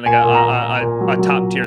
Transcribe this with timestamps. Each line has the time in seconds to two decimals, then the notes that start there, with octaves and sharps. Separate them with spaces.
0.06 A#2 G#5
0.24 A#2
0.35 A#5
0.44 A#2
0.62 A#2
0.81 A#2
1.01 F#3
1.19 F#3
1.38 A#2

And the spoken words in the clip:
like a a, a, a top tier